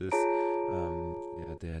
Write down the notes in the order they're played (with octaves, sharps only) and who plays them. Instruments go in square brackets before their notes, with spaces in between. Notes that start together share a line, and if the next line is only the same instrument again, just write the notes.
[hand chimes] F4 G#4 C#5 A5 A#5 D7